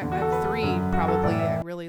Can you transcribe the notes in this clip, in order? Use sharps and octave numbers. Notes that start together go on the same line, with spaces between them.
E2 D3
F#4
A4
B4
F#2 D3
F#4
A4
A2 E3 D5
E5